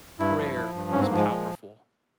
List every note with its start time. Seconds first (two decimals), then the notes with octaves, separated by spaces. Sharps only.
0.19 G2 E4
0.38 F3
0.56 F3
0.75 G2
0.92 G#2 C#4
1.01 C4
1.05 A#3
1.11 F3
1.17 G#3
1.29 F3